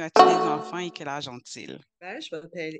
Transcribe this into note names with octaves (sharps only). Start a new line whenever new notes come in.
A3 F#4